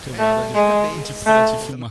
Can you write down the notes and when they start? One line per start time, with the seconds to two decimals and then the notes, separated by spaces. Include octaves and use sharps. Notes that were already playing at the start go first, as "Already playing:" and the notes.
0.19 A3
0.55 G#3
1.26 A3